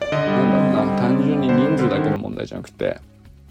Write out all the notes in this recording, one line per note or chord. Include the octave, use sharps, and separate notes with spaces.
D5
D3 D#5
G3
C4
D3
G3
C4
C4 D5
D3
C4
D3 C5
D3
D3
D#3